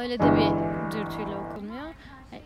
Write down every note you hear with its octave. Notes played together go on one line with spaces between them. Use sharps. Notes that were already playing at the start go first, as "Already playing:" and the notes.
G1 G2 E3 G#3